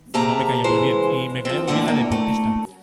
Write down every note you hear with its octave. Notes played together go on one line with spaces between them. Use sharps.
C3 A#3 G4 G#4 A5 A#5
C#3 E3 G#3 C5
F3 C4
D#2 A2 D3 D#3 F#5
A2 A#3
A3